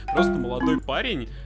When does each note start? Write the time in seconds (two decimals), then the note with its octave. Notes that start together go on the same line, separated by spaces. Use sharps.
0.08 G5
0.17 G3 F4 F5
0.61 C4 E4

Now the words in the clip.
Просто молодой парень.